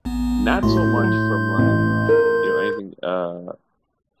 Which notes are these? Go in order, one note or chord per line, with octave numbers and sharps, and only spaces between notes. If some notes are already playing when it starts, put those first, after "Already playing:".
A1 B3
A#1 A2 F#4 C6
C6 G6
A1
A#4